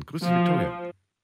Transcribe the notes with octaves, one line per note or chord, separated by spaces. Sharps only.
F3